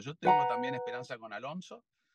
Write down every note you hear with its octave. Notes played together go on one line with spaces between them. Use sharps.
B4 F#5 A#5